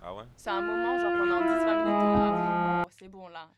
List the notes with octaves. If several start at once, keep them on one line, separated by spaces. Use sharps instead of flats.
F4
E4
G#3
F3